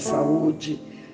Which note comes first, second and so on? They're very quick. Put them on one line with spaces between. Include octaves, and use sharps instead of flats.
A3 F#4 D#4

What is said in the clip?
saúde.